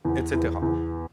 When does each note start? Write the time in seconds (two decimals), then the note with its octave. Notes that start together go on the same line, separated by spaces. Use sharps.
0.05 E2
0.34 E2
0.62 E2